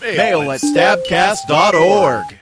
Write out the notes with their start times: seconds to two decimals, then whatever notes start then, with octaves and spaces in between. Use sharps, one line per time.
0.18 F5
0.37 D#7
0.63 D4
0.75 C5
1.05 F#7
1.34 G5
1.57 C#7
1.73 B6
1.85 C#5
2.00 G#5